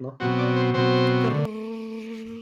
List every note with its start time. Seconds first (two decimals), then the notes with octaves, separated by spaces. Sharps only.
0.20 B2 F#3 C4 F#4
0.39 D5
0.56 C5
0.74 B2 F#3 C4 C5
1.30 D3